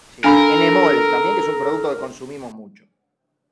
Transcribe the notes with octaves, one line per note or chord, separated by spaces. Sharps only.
D4 A4 A#4 F5 B5